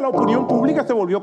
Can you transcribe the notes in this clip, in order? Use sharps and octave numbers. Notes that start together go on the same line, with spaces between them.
G2 D3 F3
D2 D3 F3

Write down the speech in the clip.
la opinión pública se volvió